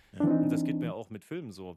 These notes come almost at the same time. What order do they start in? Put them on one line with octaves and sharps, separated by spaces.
D4 E3 C4 D#4